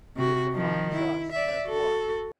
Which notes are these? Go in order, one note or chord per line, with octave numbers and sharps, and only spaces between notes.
C3 F#4
D#3 F3
E4
D5 E5
F#4 A4